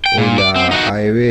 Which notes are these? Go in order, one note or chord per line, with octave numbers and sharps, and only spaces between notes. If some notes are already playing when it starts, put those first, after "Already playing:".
G5
A#2
D5
C4
D#4 F#4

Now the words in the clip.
hoy la AEB